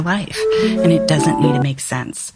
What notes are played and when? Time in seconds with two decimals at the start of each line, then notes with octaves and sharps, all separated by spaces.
0.35 A4
0.58 F#3 A3
0.76 C#5
1.17 D4 E4 G4 A5
1.42 B3 F#4 B4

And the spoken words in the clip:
life. And it doesn't need to make sense.